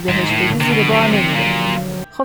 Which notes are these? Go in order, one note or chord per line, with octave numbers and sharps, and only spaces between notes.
G#2 D#3
A2
D3
C3
B2 D3
F3
C3 F#3
C3 F3
A#2 G3
F#3
F3
F#3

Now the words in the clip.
بهش بگی زیر بار نمیره خب